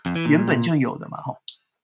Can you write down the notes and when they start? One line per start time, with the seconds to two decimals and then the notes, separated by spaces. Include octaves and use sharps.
0.06 F2
0.15 E3
0.25 A#2